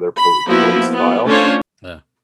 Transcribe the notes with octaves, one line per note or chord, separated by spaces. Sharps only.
B5
F3 A#3 B3 E4 F#4
B3
A3 C#4 D4 F4 C5 C#5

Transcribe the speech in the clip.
their pol- police file. Yeah.